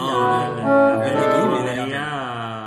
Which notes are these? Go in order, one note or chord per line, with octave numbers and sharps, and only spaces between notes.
B3 F#4 B4
D3
A3 C#4
A2
G#3 D4 A4
B2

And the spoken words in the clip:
No, ¿no? El, declive